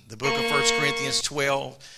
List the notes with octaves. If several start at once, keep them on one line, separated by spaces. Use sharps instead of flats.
A#3 C#6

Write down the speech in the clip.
The book of 1 Corinthians 12.